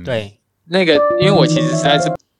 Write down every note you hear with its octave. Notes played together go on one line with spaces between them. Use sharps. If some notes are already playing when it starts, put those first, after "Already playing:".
D5
F4
D#3
E3
C#5
E5
F5
C5